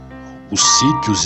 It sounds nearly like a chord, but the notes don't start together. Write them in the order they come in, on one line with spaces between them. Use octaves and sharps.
D6 B5 A#5 A#6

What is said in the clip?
os sítios